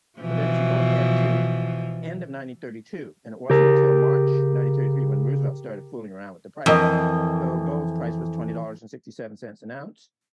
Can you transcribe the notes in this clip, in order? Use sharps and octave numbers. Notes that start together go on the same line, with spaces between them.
B2 E3 F3
C#3 G4 A#4
F2 E3 A#4 D#5